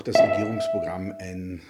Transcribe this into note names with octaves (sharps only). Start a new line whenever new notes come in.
E5